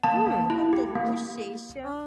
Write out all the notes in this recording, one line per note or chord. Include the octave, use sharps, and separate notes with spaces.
A#3 A5
A#3
E4
G4
A#3